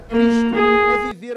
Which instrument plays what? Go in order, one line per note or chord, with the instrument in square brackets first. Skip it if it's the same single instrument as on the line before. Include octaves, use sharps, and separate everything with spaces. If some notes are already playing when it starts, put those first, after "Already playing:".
[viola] A#3
G#4